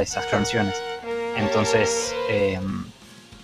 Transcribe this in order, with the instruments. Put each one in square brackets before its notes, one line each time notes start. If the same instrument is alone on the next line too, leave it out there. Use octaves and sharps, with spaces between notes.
[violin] A#4 F#5
A#3 A#4
[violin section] G4 C#5 A5
B4 C5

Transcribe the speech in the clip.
esas canciones. Entonces, em,